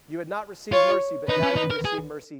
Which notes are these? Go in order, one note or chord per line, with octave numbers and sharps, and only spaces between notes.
F4 C#5
D#4 B4
C#4
D#4
A#4
G#4